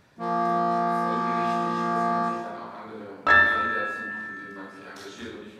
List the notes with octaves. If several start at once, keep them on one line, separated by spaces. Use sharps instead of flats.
F3 A#3
E6 G#6 A6